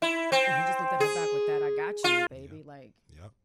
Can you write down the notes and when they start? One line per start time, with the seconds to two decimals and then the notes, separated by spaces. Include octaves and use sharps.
0.02 E4
0.32 C4
1.00 G#4
2.04 F4